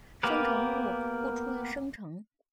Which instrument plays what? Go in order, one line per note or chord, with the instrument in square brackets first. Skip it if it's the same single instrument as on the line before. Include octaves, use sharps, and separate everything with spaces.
[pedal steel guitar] A#3 B3 G4 A#4 B4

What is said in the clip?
生成物不出于生成。